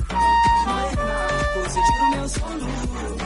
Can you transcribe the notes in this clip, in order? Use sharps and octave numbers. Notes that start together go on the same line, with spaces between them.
A#5
G4
D5
A#5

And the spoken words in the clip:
Morena, você tira o meu sono.